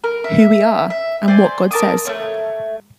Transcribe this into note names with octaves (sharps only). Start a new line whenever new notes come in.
A#4
E5
E5
C5 D5 G#5
A#4 A5 D6 D#6
A3 C#4 C#5